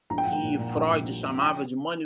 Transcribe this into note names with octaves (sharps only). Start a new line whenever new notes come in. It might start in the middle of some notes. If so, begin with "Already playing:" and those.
A#1 A#5
G5
A#1 F#5
G5
A#2
A#2
A#1
A#2
G3
A#1
C#4 G5